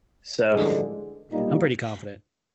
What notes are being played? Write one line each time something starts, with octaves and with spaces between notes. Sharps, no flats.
A1 G2 D3 F3 G#3
B1 A#2 G3 A#3 D#4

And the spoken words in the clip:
so i'm pretty confident